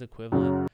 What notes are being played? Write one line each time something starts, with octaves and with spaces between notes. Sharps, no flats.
F#2 C#3 F#3